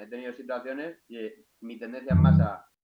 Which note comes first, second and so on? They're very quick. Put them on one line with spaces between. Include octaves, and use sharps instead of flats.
F3 F2 D#3 F#3